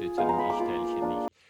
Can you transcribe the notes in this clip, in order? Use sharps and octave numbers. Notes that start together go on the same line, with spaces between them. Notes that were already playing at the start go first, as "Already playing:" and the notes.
Already playing: F4 G#4
G#3 B3 D#4 F5
A#5
B5
D6
A#3 F4
A#3 D4 F4